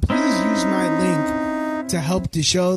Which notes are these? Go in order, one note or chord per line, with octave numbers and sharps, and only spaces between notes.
C4 C#4 D#4 E4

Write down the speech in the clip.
Please use my link to help the show.